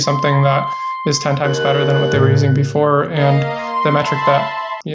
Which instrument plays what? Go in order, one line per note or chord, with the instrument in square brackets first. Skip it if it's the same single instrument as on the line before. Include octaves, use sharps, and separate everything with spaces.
[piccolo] C6
[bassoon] D#2 [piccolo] F#6
[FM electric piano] A2
[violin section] A#3 D#5 F5
C6
E5 A5 B5 C6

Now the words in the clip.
something that is 10 times better than what they were using before. And the metric that you